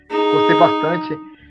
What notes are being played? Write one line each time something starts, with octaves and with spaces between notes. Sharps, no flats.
D#4 G#4